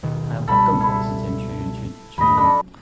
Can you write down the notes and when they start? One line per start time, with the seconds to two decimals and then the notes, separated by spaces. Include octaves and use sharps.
0.03 D#1 B2 D#3
0.48 C#2 B2 G3 A4 B5
0.81 E4
2.18 D#2 A2 D#5 B5
2.37 D4 A4 B5